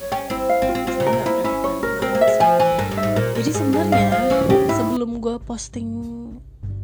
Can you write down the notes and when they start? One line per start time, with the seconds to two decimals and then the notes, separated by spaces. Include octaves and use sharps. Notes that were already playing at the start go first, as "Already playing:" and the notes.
Already playing: C#5
0.12 C#4 G5
0.30 C4 E4
0.49 F5
0.62 C4
0.69 F4
0.75 C4
0.87 C4 F4
1.00 C#3
1.06 A#4
1.13 C3
1.26 A#3 E4
1.44 C#4 E4
1.64 C#5
1.83 A#4
2.02 C4 A#4
2.15 A#3
2.21 E5
2.28 G#3
2.40 F3 G#5
2.59 E3 G#5
2.78 G2 A#4
2.91 G2
2.97 E5
3.03 G#2
3.16 A#2 A#4
3.35 A#2 A#4
3.54 G#2 G#4
3.73 G2 G#4
3.92 G#2 F5
4.12 F3 F5
4.30 E3 C#4
4.50 C#3 G4
4.69 G#2 E4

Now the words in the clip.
Sebenarnya nggak private private banget sih. Jadi sebenarnya sebelum gue posting